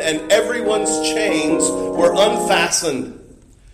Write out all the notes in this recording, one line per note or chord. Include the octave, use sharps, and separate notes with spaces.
D#4 B4
D#3 A#4
D#4 B4 C#6
F#2 C6
F3 G#3 D4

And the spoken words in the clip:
and everyone's chains were unfastened.